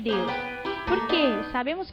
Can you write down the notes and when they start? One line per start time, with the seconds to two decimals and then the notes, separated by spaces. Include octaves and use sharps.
0.08 A#3 G#4 C5
0.27 B3 B4 G5
0.65 E4 G4
0.87 A3 A#3
1.09 B3 D4 D#4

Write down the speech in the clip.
Deus. Porque sabemos